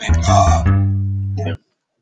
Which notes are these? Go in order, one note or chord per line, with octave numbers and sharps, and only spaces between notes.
E2
G2
E2
G2